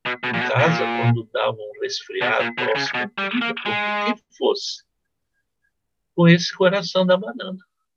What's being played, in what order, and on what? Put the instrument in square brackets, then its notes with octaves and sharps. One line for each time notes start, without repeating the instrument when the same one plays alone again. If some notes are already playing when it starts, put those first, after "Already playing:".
[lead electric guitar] B2
B2
A#2
B2
A#2
B2
A#2
B2
C#3
B2
G3
A#3
G#3